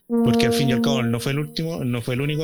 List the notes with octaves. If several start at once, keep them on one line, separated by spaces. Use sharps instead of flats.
A#3